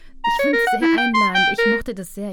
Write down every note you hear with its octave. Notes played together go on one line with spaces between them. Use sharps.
A#5
C#5
A#4
F#5
E4
G5
C6
G5
A#4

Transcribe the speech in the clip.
Ich finde es sehr einladend. Ich mochte das sehr.